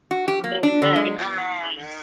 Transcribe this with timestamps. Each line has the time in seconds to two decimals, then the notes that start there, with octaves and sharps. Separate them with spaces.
0.11 F#4
0.28 G4
0.44 A#3
0.63 D4
0.82 D3
0.96 G#3